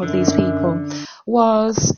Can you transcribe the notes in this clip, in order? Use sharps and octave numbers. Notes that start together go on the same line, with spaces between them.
F#2 D3